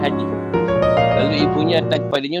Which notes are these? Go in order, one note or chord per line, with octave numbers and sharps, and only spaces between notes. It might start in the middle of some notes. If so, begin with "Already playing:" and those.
Already playing: G#2 F3 F#4
C#4
G#3
F3 A#4
C#5
A#2
D#5
A#2 F5
D#5
G#3
F3 F#4
A#2
A#2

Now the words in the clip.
haji. Lalu ibunya datang kepadanya